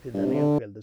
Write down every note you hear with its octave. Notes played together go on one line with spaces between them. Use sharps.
G2
C3
D3